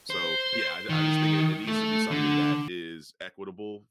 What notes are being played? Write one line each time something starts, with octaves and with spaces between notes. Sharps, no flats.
C5
D#3
A3
D3